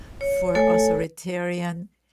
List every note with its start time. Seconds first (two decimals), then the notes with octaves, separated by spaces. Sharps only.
0.21 C#5
0.55 A3 A4 C#5 G#5